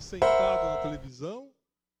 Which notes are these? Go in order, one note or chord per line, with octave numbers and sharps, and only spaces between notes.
A#4 C5 E5 F#5 B5